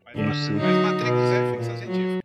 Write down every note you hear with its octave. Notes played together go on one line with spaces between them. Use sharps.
D3
F#3 D#4
B2
A#2
F#3